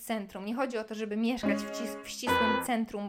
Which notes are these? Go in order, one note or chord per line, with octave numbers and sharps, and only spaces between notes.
G#3 C#4
F2 A#4 B4